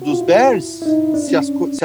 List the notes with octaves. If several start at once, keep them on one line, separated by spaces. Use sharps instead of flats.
F#4
F4
E4
E4
D#4
D4
C#4